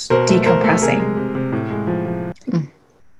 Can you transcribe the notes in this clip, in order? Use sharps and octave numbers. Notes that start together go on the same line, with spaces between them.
B2 A#4 C5
A3
B2 A#4 C5
A3
C3 G#4 A#4
G#3
C3
C3
A2
G#3
F3
F3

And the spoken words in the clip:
decompressing. Mm.